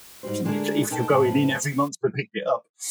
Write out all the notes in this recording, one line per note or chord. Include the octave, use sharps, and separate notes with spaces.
G#2 G3 F#4 C5
D3 G#3 A3 D4 G#4 A#4
B2 D#4 A4 A#4 G5 A5
F#2 A2 B3 C4 A5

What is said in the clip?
if you're going in every month to pick it up.